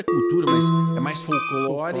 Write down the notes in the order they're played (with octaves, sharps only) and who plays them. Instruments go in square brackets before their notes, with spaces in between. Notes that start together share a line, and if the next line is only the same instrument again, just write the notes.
[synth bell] F4
[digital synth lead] E3 [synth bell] C6
[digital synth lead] D6 [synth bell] D#6 D#7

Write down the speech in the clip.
é cultura, mas é mais folclórica,